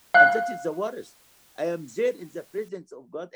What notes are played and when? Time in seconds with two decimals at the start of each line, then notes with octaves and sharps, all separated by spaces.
0.14 F5 F#6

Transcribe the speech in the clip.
And that is the worst. I am there in the presence of God.